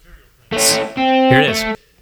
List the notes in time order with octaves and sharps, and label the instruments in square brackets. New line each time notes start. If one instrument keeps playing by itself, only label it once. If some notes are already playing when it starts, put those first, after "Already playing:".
[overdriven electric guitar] A3 C#4
C4
A3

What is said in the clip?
Here it is